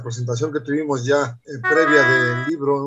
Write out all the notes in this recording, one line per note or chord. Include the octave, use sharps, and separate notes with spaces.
F#4
D#5
E4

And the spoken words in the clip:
presentación que tuvimos ya eh, previa del libro,